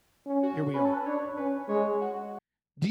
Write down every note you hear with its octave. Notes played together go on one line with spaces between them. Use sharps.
C#4
F#4
C#4 B4
A4
B4
D4 C#5
C#4 B4
G#3 C#5
F#4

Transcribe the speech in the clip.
Here we are. Do